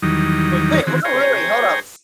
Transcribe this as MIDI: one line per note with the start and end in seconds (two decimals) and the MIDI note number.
0.02 0.80 40
0.02 0.80 51
0.02 0.80 54
0.02 0.80 55
0.02 0.80 63
0.87 1.00 51
0.87 1.00 52
0.87 1.00 60
0.87 1.00 66
0.87 1.00 68
1.05 1.80 68
1.05 1.80 72
1.05 1.80 73
1.05 1.80 79
1.05 1.80 80
1.05 1.80 82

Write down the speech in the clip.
quick. Wait, throws, wait, quick wait, rhythm hold up.